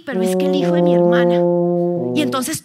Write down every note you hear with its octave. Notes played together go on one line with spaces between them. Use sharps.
F#3
F3
B2